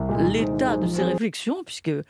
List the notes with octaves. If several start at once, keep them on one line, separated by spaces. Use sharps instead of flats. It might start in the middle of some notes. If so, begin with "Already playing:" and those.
Already playing: C2
A#2 G#3
D#3
G#3 D#4 C5
D#3
G#3 D#4 C5
F3
C4 G#4 C5